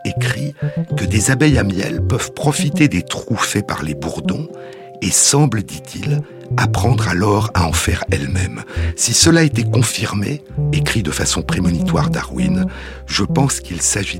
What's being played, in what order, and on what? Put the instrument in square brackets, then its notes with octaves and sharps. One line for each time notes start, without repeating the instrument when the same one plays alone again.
[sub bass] B2
D3
E3
D3
F#2
E2
F#2
D3
F#3
F#3
F#3
D3
B2
A2
F#2
A2
A2
F#2
E2
E2
F#2
F#2
E2
F#2
A2
D3
E3
F#3
F#3
E3
D3
E3
F#3
E3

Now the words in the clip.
écrit que des abeilles à miel peuvent profiter des trous faits par les bourdons et semblent, dit-il, apprendre alors à en faire elles-mêmes. Si cela était confirmé, écrit de façon prémonitoire Darwin, je pense qu'il s'agit